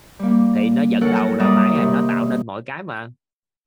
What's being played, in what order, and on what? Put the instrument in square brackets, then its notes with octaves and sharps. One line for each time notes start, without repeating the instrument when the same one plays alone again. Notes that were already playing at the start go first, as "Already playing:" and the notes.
[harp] G3 A#3
F#3 C#4 A4 A#4 F#5
F#2 G3 A#3 D5 A#5 D#6
C3 D#3 G3